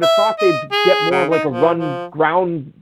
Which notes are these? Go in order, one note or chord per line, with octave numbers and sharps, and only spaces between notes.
E5
D#5
G#4
C#3
D#4
F3
F3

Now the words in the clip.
have thought they'd get more of like a run ground